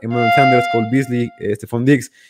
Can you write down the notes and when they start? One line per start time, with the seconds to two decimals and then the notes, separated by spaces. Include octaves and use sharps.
0.15 F5